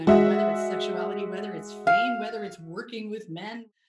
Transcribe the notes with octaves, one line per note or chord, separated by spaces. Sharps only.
G#3 F#4 E5
F5